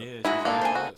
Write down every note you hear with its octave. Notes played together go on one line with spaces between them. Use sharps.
G#2 G#3 E4 F#4
A#3 D4 A4
C5 G#5
F#4